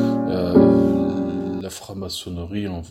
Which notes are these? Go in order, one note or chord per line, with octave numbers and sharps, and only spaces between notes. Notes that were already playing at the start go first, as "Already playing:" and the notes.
Already playing: A#2 G3 C#4
A#2 G3 C#4